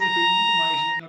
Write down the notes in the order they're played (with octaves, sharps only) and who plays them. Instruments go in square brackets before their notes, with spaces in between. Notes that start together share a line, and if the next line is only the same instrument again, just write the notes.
[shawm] A#5